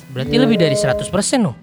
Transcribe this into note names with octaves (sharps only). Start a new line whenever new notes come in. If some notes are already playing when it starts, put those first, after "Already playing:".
D3
G#3